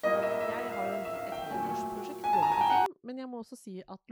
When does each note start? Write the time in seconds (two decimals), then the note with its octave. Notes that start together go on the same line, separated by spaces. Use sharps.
0.03 A#2 G3 A#3 D#5
0.22 E5
0.40 E5
0.59 E5
0.72 F5
0.85 E5
1.05 E5
1.14 F5
1.32 G5
1.50 A#2 F#3 A3 G#5
2.24 G#5
2.33 A5
2.42 A#5
2.52 G#5
2.61 G5
2.70 F#5